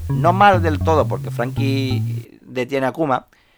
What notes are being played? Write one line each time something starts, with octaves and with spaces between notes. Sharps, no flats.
C#3
A#2
A2
F#2
F#2
A#2
C#3
C3
A#2
A2
A#2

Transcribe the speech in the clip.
No mal del todo, porque Frankie detiene a Kuma